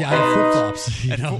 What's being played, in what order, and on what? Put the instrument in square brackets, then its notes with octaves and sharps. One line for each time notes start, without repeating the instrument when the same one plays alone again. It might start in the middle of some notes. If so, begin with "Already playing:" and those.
[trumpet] D#4 [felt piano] B4 D#5 C6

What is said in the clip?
Yeah, I have flip-flops, you know?